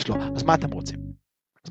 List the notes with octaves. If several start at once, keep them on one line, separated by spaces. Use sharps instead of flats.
G1 C#4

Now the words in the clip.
שלו, אז מה אתם רוצים? אז